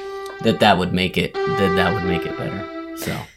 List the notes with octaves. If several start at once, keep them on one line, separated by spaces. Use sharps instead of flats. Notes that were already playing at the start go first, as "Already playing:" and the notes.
Already playing: G4
G4
E4